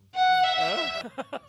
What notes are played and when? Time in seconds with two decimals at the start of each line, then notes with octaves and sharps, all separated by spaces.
0.15 F#5
0.44 E5